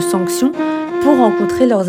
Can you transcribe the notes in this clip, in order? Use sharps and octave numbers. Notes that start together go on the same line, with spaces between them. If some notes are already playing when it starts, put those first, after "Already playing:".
Already playing: F4
D#4
F4